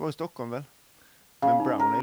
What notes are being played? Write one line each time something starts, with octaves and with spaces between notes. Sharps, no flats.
C#3 F5
D#4
A#4 A#5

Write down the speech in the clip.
var i Stockholm väl? Men Brown Ale